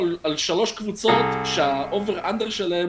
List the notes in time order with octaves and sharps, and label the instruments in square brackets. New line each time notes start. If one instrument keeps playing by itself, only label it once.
[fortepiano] C2 G#4 A4 A#5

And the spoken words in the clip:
על, על שלוש קבוצות שה over under שלהם